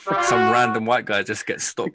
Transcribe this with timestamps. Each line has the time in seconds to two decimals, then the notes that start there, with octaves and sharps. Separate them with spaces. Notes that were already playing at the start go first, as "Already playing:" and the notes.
0.07 G3
0.17 F4
0.27 F#4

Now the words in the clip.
some random white guy just gets stopped.